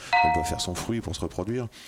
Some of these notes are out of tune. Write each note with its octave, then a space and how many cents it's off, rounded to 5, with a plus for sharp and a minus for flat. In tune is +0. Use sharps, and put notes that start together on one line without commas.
F5 +40 A#5 +0